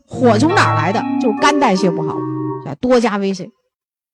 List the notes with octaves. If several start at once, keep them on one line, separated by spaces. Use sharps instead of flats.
A2 D#3 A#3
A2 D#5 G5 A5 C#6 E6
B3 C#4 G#5
F#4 G4 D5
D#4 G4
C3 D#4 F#4